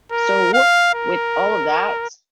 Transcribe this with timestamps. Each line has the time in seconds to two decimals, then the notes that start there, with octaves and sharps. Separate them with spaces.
0.11 A#4
0.53 F5
0.94 A#4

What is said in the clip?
So with all of that,